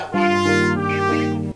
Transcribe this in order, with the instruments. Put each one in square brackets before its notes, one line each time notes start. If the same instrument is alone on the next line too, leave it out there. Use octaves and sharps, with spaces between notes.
[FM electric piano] G2 [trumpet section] F4
[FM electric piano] D#3 G3 A#3
[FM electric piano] G2 [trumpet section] G4
[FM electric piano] D#3 G3 A#3